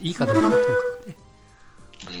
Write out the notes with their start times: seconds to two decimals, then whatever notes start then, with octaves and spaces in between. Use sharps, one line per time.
0.18 B3
0.26 C#5
0.34 E4
0.42 A3
0.50 B4